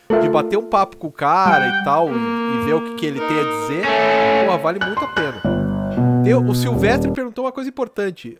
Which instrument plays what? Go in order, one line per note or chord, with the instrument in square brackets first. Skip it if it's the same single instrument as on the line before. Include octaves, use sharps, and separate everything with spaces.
[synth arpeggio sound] A3 A#4 E5 [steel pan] F4 A4
[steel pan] G3 [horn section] F#5 G5
[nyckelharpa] A#3
D#4 A#4
[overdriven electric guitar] A3 C#4 [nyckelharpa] A4
[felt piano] F#6
C6
F#6
G1
B2
D#1